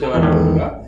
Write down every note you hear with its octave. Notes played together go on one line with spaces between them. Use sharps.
E2 D#3 E3 G#3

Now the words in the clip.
ఎవరుగా